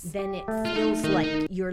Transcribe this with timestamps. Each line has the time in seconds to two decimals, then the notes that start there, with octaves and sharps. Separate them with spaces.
0.19 G4
0.48 A3
0.65 F4
0.76 A3 D#4
1.04 D#3 D#4
1.23 D#4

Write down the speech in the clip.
then it feels like you're